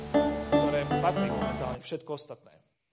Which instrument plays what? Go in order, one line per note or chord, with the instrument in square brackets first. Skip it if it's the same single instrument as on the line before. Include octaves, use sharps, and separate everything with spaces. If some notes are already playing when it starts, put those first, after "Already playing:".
Already playing: [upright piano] D2 D3
[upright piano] D2 [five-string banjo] D4
[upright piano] D3 [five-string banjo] D4
[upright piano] D3 [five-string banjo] B3
[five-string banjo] G3
[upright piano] D2
[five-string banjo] A3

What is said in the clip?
ktorému patrí momentálne všetko ostatné.